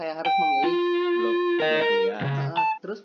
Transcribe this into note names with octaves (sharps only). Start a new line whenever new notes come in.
G5
F4
A#4 D#5
A#4
D2 C#3
A5